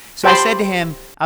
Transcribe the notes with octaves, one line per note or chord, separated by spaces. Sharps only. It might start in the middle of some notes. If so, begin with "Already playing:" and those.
G4 C5 G5 A5 B5 C6